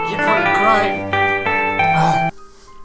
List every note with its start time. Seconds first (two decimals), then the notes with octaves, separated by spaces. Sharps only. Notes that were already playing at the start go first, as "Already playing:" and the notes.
Already playing: E3 A4
0.13 G2
0.19 D4
0.28 E4
0.37 F4
0.46 G2 G4
0.79 G2
1.13 G2 G4
1.46 G2 A4
1.79 E3 G5
2.14 E3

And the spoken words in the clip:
You're fucking crying. Ah.